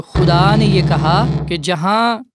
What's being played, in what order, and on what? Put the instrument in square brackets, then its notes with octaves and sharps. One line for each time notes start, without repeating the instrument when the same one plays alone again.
[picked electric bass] C2 D3 E3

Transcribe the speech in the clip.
خدا نے یہ کہا کہ جہاں